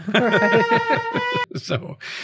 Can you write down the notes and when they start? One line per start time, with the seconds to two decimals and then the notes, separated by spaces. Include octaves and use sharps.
0.21 A#4
1.14 B4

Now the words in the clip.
Right. so,